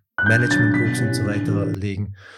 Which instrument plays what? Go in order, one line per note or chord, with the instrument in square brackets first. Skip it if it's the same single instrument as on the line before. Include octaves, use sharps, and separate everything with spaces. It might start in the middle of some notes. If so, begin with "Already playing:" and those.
[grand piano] F#6
G2 G6
D3 F#3 A6
B2 B6
G3 C#4 E4
G2
E3 G3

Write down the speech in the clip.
Management Groups und so weiter legen,